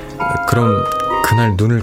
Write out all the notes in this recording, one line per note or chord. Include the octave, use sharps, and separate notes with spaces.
F5 G5 A5 B5
A#4 B4 D#5
F4 G4 A#5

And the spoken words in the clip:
그럼 그날 눈을